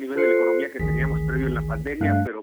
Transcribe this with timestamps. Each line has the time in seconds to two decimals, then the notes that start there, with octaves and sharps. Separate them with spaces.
0.15 F4 A4 C5 F#6 C7 C#7
0.80 A1 D2 D#3 G#4 B6
2.01 G2 A3 D4 F5 F#6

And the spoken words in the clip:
nivel de la economía que teníamos previo en la pandemia, pero